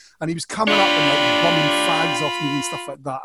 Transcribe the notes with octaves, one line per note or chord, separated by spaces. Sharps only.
D4 F4 G4 C#5 B5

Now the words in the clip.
and he was coming up and like bumming fags off me and stuff like that,